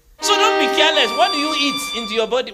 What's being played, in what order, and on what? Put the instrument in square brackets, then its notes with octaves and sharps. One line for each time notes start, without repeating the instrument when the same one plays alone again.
[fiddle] D#4 G4
D6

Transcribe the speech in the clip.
So don't be careless. What do you eat into your body?